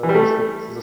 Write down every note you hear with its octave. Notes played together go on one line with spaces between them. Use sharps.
E3
G3
A3